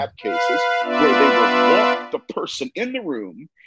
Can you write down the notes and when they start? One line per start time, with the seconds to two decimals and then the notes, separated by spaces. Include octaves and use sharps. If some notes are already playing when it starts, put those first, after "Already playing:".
0.23 B4 F5
0.84 B3 D4 F4 B4 D5 E5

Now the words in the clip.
have cases where they will walk the person in the room